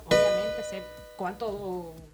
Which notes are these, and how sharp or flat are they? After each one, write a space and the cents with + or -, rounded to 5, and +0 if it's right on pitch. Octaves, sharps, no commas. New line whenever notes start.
B4 +0 D#5 -35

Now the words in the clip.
obviamente sé cuánto,